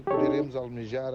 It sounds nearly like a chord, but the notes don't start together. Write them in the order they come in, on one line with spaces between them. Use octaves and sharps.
G4 C#5 A4 D#4 D4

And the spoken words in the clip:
que poderemos almejar